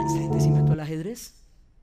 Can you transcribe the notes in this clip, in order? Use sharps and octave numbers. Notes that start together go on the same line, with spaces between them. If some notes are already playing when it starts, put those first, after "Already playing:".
Already playing: D2 D3 F3 A3 E4
D2 D3 F3 A3